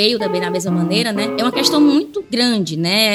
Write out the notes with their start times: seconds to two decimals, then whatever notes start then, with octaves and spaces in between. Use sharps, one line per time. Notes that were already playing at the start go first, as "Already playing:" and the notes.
0.20 G#4 A4
0.67 F3 D#4
1.16 C4 G#4 C#5
1.53 D4 F4 A#4 B4